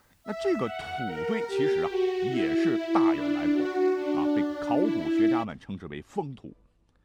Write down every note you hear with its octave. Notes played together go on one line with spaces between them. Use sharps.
E5
F#5
A#4
G4
F#4
E4
E4
D4
F#4
D4
E4